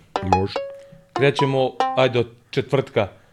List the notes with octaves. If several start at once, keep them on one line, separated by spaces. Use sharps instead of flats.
G3
G#5
C#5
F4
B5
C4